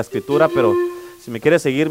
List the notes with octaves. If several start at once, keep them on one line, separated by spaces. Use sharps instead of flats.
G4
F4
F4